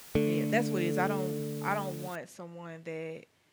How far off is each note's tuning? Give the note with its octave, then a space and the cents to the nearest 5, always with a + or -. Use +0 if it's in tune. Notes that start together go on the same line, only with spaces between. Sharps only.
D3 +0 A3 +0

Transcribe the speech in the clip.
yeah, that's what it is. I don't, I don't want someone that